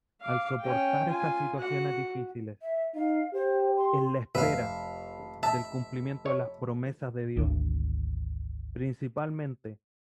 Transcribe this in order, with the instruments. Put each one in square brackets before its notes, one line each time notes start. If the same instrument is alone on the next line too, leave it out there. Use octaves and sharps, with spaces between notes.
[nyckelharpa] F5 D6
C#4 G5
F4 G#5
F#4 F#5
[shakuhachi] E5
[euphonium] D#4 [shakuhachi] F5
[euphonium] G4 [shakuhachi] C5
[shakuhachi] C6
[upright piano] F1 [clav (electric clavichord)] B4 [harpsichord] E5 F5
[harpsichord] E5 [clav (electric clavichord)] A5
[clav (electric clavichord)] C#5
[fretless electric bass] G#1 D2